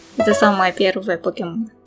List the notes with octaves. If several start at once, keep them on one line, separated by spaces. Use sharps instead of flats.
E5
C#5
D5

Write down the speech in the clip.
Это самое первое покемон.